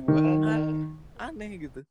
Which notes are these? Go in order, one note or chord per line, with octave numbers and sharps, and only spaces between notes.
D#3